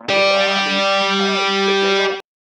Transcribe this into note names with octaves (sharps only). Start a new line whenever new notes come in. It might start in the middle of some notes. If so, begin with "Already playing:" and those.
G4 D5